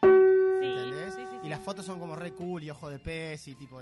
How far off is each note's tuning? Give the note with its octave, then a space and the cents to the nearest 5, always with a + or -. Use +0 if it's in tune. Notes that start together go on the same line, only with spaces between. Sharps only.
F#4 +40